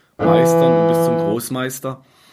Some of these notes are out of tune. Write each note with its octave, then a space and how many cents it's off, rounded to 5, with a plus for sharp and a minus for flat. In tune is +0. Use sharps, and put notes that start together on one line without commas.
E3 +15